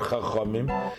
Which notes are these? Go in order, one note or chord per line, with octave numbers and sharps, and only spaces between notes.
G2
C3 F#3 G3 B4 F#5 A5 B5